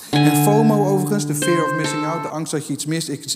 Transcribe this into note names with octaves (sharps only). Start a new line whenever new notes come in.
D3 G#5
C5
A4